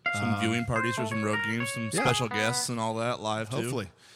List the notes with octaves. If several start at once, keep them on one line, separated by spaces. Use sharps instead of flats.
F5
C5
A3
C#5
A#4
C#5
G#4
B3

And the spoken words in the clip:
Some Um, viewing parties for some road games, some yeah. special guests and all that live too.